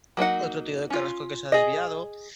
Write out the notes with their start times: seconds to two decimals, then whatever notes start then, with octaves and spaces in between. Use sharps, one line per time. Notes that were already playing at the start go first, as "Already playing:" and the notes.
0.17 F#3 A#3 D#4 F#5
0.90 C#4 F4
1.52 G#4 D#5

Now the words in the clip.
Otro tío de Carrasco que se ha desviado.